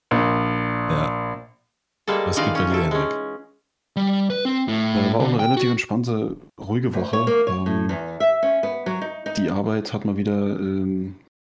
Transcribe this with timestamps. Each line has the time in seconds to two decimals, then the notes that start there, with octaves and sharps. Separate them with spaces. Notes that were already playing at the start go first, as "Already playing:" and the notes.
0.11 A#1
2.07 G3 G#3 A#3 A4
2.36 D#3 E3 D#4 F4 D5 F5
2.55 C#4
2.70 C3 A4
2.91 G#3 C#4
3.96 G3
4.30 B4
4.45 C4
4.68 A2
5.20 D3
5.39 G5
5.57 F#4
6.93 D2
7.13 C#5
7.27 A#3
7.47 C#5
7.66 A2
7.89 E2
8.20 E5
8.43 C#4
8.63 B3
8.86 F#3
9.01 D#4
9.26 D#4